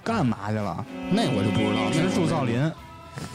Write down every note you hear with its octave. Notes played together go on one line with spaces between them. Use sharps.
F#3 C4